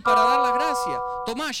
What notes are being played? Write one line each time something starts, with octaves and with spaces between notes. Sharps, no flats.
B4 F#5 B5 D6 F6